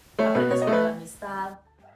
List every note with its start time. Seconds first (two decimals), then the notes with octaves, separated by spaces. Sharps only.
0.19 A3 C#5
0.35 B2 B4
0.51 B2 C#5
0.62 D#5
0.67 A3
0.73 B4